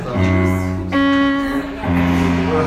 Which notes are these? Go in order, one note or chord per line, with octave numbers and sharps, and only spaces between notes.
F#2
C#4
F2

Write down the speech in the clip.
tá bom. O